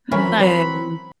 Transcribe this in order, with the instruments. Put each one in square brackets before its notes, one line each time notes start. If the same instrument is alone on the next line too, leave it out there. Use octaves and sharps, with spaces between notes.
[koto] E3 C#4 A#4 [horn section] F#3 C4 B5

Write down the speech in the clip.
Mm. Nej. Ehm,